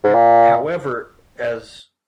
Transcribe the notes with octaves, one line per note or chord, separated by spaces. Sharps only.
G#2
A#2